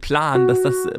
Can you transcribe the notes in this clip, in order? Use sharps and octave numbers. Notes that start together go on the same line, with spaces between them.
F#4